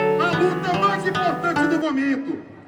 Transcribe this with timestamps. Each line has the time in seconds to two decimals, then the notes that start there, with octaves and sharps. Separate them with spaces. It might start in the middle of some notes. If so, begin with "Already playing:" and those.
Already playing: D3 F#3 A4
0.33 E3 B3
0.74 G3
1.15 B3
1.56 D4